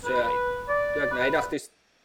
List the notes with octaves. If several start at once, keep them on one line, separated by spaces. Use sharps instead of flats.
B4
D5
B4